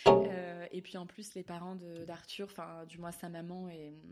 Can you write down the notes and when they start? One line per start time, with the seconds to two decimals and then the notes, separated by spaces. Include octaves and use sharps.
0.06 C3 F#3 G#3 A3 C#4 A#4